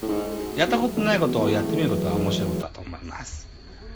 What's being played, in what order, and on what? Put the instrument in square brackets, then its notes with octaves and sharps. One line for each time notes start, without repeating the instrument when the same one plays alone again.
[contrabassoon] A2
[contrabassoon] G#2 [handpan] D4
[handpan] G#4
A4
F#4
A3
[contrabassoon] B2 [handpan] A3
[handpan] F#3
[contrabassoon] D3 [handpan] E3
[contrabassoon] B2 [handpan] G#3
[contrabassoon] B2 [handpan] B3
[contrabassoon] A2 [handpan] A3
[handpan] A3
G#3
E3
F#3
G#3
A3
[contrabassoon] G#2 [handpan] F#3
[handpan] E3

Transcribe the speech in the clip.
やったことないことをやってみることは面白いことだと思います。